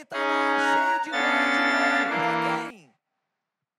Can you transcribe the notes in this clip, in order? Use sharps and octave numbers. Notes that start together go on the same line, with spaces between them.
C#4 D#4 G#4
C#5 A#5 F#6
B3 C#4 D4 A4 F5 A6
E3 A#3